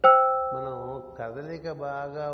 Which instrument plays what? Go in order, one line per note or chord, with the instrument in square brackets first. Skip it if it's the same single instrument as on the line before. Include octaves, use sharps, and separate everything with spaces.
[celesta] C5 G5 E6